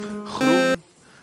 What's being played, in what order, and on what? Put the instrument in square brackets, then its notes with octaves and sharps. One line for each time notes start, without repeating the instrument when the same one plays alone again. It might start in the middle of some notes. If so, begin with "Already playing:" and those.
Already playing: [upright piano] G#3
[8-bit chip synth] C4